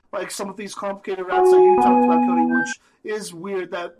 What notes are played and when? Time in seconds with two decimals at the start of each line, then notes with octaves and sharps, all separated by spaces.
1.32 F#4 G#5
1.78 B3
2.52 G6